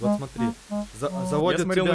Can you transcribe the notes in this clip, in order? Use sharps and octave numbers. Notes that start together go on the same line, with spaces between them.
G#3
A#3
G#3
F#3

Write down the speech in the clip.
Вот смотри, за- Я заводят смотрел тебя...